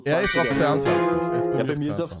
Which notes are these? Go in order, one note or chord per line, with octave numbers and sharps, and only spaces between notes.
D6 F#6 G6 A#6 B6 C#7
C#3
E3 F3 F4 G#4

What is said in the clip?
20, Er ist auf 21? 22. Er ist bei Ja, mir bei mir auf ist auf 22.